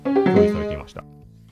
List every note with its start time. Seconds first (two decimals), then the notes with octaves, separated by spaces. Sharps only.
0.05 C#4
0.16 G4
0.26 F#3
0.36 G#3